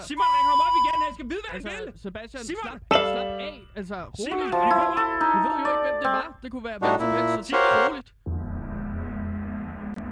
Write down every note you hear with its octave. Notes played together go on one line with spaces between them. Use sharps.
B5
G3 A4 F5 E7 F#7
F#4
F3
E4
A4
D#4
D5
C4
A2 G3 D4 D#4 F#4
A#2 E4
G4 A#4 C5 C#5 F5 F#5